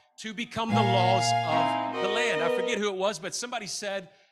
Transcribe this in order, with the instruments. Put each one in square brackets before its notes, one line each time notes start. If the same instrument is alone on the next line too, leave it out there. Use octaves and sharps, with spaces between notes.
[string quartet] A#2 [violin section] F5 G#5
[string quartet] C4 D#4 E4
[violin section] F#4 [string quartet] A#4 D#5
[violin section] B3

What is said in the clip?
to become the laws of the land. I forget who it was, but somebody said,